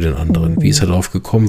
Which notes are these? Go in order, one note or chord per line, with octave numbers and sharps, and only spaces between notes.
E3
D3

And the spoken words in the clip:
den anderen. Wie ist er darauf gekommen?